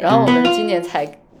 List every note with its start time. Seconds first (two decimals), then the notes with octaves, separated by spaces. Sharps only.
0.10 C3
0.28 B3
0.45 F4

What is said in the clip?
然后我们今年才